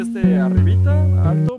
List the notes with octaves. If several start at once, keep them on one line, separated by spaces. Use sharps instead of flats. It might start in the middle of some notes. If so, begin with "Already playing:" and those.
Already playing: A#3
F#3
F#2
F#3
D#3